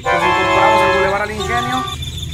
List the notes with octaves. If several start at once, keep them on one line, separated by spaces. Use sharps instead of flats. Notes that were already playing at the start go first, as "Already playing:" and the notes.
F4 B4 C5 D5 F#5 G5
F#3 E4 C#5 G#5 A5 C6
F#4 G4